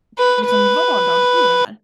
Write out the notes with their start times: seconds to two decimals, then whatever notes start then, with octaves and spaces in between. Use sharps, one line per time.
0.18 B4
0.46 B4